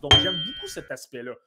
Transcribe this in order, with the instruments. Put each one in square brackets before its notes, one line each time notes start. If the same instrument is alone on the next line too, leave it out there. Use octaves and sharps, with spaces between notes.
[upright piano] G7